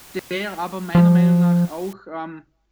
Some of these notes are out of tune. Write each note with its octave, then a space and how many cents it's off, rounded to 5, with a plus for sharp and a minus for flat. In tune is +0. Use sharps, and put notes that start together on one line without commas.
F3 -5